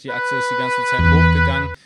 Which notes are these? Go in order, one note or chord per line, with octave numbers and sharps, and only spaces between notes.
B4
E2